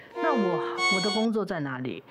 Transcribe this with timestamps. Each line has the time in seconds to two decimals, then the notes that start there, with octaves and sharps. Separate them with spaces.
0.13 F4 A#4
0.77 F#5 C#6